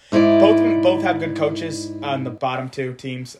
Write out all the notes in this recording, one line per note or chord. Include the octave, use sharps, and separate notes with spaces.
G#2 D#4 E4 C5 D5